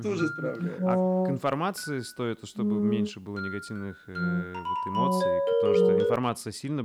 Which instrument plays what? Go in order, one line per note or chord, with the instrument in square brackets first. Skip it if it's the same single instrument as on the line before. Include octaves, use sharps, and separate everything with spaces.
[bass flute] D#3 [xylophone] F6
[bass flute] D#3
F3
F#3
[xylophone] F#6
[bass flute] G#3
[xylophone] F6
F#6
[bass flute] F3 [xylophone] F6
[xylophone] A#5
B5
A#5
[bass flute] F#3 [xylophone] B5
[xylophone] C#5
A#4
G#4
[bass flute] F#3 [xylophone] A#4
[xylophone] B4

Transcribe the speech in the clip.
тоже справляется. А к информации стоит, чтобы меньше было негативных э, вот эмоций, потому что информация сильно